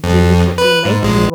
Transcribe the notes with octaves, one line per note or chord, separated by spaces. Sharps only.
F2
B4
G#2
A#1 G#3